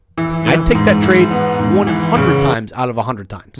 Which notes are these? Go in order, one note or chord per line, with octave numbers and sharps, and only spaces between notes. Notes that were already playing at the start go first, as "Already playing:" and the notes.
E3
E3
G#2
E3
B3
G#2
E3
C#3